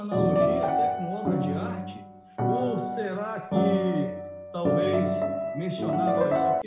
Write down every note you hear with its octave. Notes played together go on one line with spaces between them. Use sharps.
E2 B2 F#3 D5
D5
E5
G5
F#5
G2 F#3
B2 G3 F#5
F#2 F#3 D5
G2 D3 F#3 D5
E5
E5
A2 F#3
E5
F#5
D5
B4
C5
E5
F#5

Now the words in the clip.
analogia até com obra de arte? Ou será que talvez mencionar, ó, isso aqui